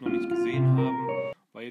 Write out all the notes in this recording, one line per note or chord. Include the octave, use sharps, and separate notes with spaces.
F4
F4
C3
A#4
C#5